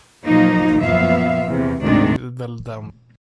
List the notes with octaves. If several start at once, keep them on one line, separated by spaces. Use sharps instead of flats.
F3 F#3 A#3 D#4
F#2 A#2 F3 B3 E5 F5
E2 C3
D2 G#2 C3 D#3 G#3 D4